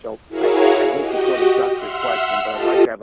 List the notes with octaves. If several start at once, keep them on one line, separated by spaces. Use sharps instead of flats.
E4 F#4 G#4 A#4 C#5 F5
F#4 G4 D#5
E5 F#5 C6 E6 F6
F4 G4 A4 D#5 A5